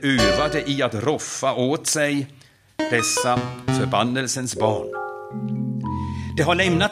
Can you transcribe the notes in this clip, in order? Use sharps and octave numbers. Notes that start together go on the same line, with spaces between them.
A1 F#4 D5 F#6
D#4
D#6
B4
B2
C3
F#4 G#4 C5 D5
G5 G#5 D6 F6
C3 G#3 A3
B3
F2 D#4 A#5 B5
F#2 C3 F3 A#4 F5 D#6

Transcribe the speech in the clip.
övade i att roffa åt sig dessa förbannelsens barn. De har lämnat